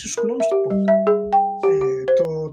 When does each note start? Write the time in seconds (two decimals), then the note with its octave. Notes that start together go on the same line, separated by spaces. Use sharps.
0.17 A#4
0.40 E5
0.51 G4
0.70 G3
0.88 E5
1.07 G#4
1.33 G5
1.63 G4
1.81 G4
2.08 C5